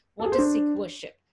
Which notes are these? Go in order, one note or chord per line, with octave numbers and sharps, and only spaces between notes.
A4
G#4
C5
D4